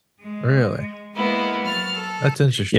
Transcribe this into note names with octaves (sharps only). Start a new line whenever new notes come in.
G#3
G#3
G#3 A#3 B3 E4
F#3 F6 A6
A4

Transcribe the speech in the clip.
Really? That's interesting.